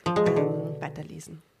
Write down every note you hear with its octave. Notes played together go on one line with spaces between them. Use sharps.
F3
G#3
B2
D3